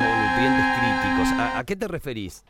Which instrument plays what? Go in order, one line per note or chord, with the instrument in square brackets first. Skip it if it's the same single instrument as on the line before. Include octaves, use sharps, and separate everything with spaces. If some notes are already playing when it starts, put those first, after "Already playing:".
[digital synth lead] C4 [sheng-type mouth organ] C5 G5 A#5 [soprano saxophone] G#5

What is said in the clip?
o nutrientes críticos, ¿a, qué te referís?